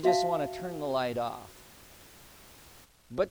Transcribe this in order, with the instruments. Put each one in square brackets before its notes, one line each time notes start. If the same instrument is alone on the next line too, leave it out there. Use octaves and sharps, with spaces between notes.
[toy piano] F#4 E5 F5 A5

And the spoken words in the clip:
just want to turn the light off. But